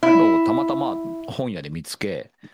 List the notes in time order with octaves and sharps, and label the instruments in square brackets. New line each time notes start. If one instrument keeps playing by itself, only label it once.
[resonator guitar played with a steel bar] E4